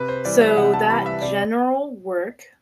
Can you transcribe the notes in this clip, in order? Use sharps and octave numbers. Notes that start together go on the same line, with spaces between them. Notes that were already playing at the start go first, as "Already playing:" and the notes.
Already playing: C3 B4
C5
E3 G3 D5
E5
C3 F#5
A5
E3 G3 B5
E5
C3 D5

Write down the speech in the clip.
So that general work